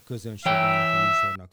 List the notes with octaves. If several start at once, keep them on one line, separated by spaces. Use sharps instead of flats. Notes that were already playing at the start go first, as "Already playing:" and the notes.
E3 C#5 E5 G5